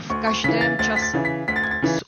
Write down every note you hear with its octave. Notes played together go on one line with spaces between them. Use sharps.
D2 C#6
C#6
C#3 E3 B6
A6
D2 A6
B6
A6
C#3 E3
B6
D2 B6
A6
G#6
A6
C#3 E3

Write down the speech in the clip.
v každém čase. Z